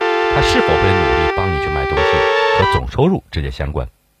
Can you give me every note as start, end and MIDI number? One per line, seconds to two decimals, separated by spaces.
0.01 1.30 65
0.01 2.29 67
0.01 1.30 69
1.97 2.61 69
1.97 2.61 70
1.97 2.61 73
2.36 2.57 81
2.62 2.77 67
2.62 2.78 83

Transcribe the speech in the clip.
他是否会努力帮你去卖东西？和总收入直接相关，